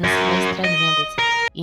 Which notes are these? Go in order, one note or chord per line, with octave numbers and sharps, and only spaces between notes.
F#2
D#5
A#4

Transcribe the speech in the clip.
на своей стороне быть, и